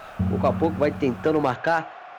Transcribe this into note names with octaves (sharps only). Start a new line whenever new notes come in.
F#2 A2